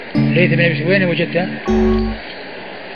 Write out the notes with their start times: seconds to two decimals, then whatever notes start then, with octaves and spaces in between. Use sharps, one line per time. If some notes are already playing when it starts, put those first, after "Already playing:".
0.15 C#3 A3 D4
1.66 G1 A3 F#4 G5 C#6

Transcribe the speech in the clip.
ليث بن أبي سليم وين وجدته؟